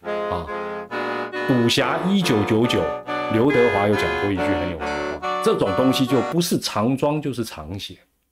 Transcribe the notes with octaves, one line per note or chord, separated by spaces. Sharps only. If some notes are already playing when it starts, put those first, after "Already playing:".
F2 F3 G#3
F2 F3 G#3
A#2 G#3 B3 D4 F#4
A#2 G#3 B3 D4 F#4
F#2 D3 F#3 B3 F4
F#2 D3 F#3 B3 F4
B2 F#3 D4 G#4 D5
B2 F#3 D4 G#4 D5
B2 F#3 B3 F4 G#4
B2 F#3 B3 F4 G#4
D2 D3 F#3 D4
D2 D3 F#3 D4
F#3 D4 F#4 D5
F#3 D4 F#4 D5
B2 A#3 D4 F#4